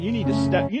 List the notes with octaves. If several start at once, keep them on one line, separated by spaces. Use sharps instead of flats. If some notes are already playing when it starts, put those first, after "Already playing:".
Already playing: F#2 C#3
A3 C#4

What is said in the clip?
you need to step, you